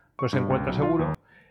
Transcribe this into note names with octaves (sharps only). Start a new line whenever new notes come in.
C#6
G2
C#2
B1
F4
D#2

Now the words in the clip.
no se encuentra seguro,